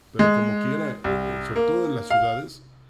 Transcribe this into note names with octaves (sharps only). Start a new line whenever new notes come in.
G#3
C2
A#3
F5